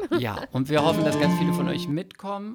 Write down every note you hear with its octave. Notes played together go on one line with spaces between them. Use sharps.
D3
G#3
D#4
D3
F3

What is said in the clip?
Ja, und wir hoffen, dass ganz viele von euch mitkommen.